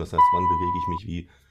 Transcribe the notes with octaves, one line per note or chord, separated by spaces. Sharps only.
B5